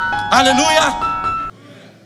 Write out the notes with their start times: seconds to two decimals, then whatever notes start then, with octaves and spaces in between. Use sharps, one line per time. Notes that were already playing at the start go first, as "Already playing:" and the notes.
Already playing: A#5 E6 F#6
0.12 G#5
0.36 F#5
0.50 G#5
0.65 A#5
0.79 D#6
1.02 E6
1.24 E6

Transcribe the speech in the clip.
Aleluia!